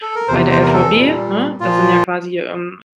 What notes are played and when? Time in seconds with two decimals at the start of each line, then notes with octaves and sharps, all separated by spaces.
0.02 A4
0.15 A#4
0.28 E2 C3 E3 C5
0.51 C5
0.63 A#4
0.73 A4
0.95 A#2 G3
1.60 A#2 F3 F4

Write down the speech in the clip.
bei der LVB, ne? Das sind ja quasi, ähm,